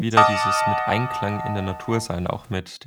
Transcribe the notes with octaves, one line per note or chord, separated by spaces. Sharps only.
D#5 F#5 A5 D6 D#6 F6